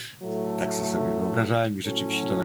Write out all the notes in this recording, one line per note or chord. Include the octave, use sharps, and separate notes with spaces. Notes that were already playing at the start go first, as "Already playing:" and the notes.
A2 F#3 A3
A2 F#3 C#4 F#4 A4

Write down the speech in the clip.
Tak sobie wyobrażałem i rzeczywiście to na